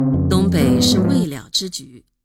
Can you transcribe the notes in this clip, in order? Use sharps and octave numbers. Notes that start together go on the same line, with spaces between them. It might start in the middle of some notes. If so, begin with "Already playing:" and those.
Already playing: C#3 C4
F2
F2
A#3
G#2 B3
G#2
F#3
F3